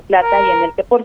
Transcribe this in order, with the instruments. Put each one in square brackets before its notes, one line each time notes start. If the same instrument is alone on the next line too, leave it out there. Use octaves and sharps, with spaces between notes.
[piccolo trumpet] A#4